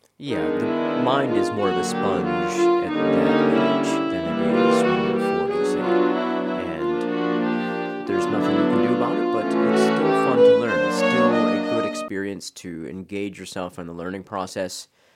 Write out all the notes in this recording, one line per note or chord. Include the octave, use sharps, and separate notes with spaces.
D#3 G#3 B3 D4 D#4
E4
F4
D3 F#3 A#3 F#4
G4
F4
F4
D3 G3 A#3 C#4 D#4
D#4
E4
E4
E3 G3 A#3
F4
F#4
G4
F#3 B3 D4 G#4
F4
E4
E4
F3 A#3 D4 F4
F#4
G4
D3 F#3 B3 D4 F4
E4
F4
E3 A3 C#4
F#4
G4
B4
F#3 A#3 D4 C5
C#5
D#5
D#5